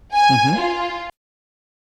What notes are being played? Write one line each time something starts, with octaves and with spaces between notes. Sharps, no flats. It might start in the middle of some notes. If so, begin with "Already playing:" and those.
G#5
F4